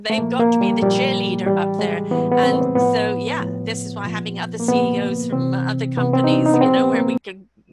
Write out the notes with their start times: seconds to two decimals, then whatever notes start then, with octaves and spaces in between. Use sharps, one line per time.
0.10 A3
0.18 A#2 F3 A#3
0.39 A#3
0.61 G3
0.82 A#2 F3 G3
1.46 A2 E3 G3
1.79 G#3
2.11 A2 E3 B3
2.32 B3
2.43 C4
2.75 A2 F3 B3
3.40 A2 F3
4.04 A#2 F3
4.60 A#3
4.68 A#2 F3 B3
5.32 C3 E3 C4
5.97 C3 E3 B3
6.13 C4
6.24 D#4
6.29 D4
6.46 D#4
6.54 B3
6.61 A#2 F3 C4
6.77 B3
6.94 A#3